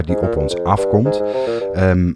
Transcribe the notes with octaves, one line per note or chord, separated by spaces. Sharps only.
G#2
A#2
G2
F2
G2
G#2
G#2
C3
A#2
G2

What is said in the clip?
die op ons afkomt. Ehm,